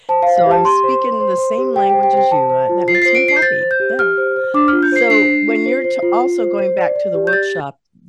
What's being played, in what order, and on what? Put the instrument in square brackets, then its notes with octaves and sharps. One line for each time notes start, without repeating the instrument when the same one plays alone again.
[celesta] C5 A5
C5 F5
F5
G4
A5
G4 C6
C5
C5
C5
C5
G4
G4 G5
C5 G5
G5
C5 G5
C5 A5
C5
F4
F4 C7
A6
C5 C7
D7
C5 C7
G6
C5 A6
C5
G6
G4
G4 F6
C5
C5
D4 D6
F4 F6
G6
C5 C7
D4 C7
D4
F4
C5
C5
F4
F4
C5
C5
D5
D5
G4
G6
G4 A6